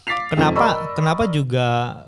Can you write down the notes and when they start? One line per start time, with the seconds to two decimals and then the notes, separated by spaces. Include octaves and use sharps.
0.07 F5 D6 A6 B6 C7 F7
0.36 E1 F2 D#3
0.56 A#4 D5 D#5 B5 C#6 E6